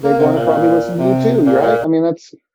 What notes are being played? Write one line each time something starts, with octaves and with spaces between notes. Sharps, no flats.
A#3
C3
A#2
C3
A#2
A#2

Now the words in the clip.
They'd want to probably listen to you too. You're right. I mean, that's